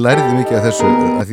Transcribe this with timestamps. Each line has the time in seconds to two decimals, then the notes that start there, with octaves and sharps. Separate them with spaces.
0.11 G3 G4 A4
0.45 D#4
0.79 B3 G#4 A#4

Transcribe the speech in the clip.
lærði mikið af þessu að